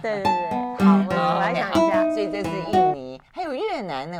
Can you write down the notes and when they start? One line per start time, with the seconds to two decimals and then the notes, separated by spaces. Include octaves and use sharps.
0.25 A5
0.51 B3
0.80 G3
1.10 F3
1.75 E4
1.94 D#4
2.44 E3
2.73 F#4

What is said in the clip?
对对对， 好，我我来想一下。所以这是印尼，还有越南呢。